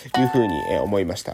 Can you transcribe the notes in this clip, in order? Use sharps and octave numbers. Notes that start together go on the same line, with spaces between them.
F#4 A5